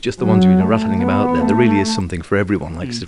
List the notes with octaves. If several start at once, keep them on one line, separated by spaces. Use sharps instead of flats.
F#3
A3
B3
A3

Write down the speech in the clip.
Just the ones you've been rattling about there. There really is something for everyone, like mm.